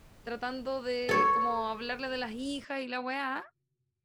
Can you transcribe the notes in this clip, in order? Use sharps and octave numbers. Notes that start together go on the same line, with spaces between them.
A4 C#5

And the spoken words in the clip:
tratando de como hablarle de las hijas y la weá.